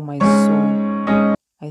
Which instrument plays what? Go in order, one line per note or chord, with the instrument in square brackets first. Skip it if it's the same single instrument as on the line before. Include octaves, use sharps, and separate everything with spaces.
[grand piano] G#2 G#3 C#4 C#5 C#6
G#2 G#3 C#4 D#5 D#6